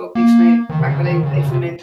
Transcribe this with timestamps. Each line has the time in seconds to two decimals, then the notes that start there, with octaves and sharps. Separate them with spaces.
0.15 A#3
0.69 D#3
0.80 C3
0.87 C#3
1.05 D#3
1.23 C#3
1.36 C#3
1.49 C3